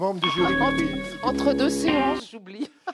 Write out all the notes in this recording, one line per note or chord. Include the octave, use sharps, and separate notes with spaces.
C#6
D#1 C#5
C#2
C4 F4 G4